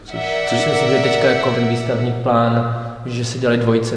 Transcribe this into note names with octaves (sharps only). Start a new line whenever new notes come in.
A#4 D5 E5 F#5 E6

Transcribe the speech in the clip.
Což, Což si myslím, že je teďka jako ten výstavní plán, že se dělají dvojice